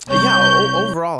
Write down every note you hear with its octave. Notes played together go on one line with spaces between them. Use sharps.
C2 C#5 G6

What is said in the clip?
yeah, o- overall,